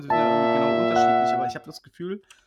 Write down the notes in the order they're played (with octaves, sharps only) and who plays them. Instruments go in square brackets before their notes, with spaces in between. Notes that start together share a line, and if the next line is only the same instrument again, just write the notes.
[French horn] A#2 [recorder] E5 [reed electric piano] A5
[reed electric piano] F#5